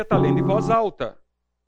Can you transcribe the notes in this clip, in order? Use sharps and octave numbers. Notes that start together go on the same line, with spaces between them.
F2 C#3 F#3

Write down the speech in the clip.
estar lendo em voz alta.